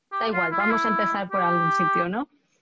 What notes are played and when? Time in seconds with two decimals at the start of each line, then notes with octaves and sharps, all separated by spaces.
0.12 G4
0.32 F4
0.52 E4
0.61 F4
0.71 E4
1.32 G4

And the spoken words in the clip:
da igual, vamos a empezar por algún sitio, ¿no?